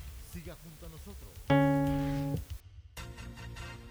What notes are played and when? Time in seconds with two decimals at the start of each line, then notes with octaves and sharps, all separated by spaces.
1.50 D3 C#4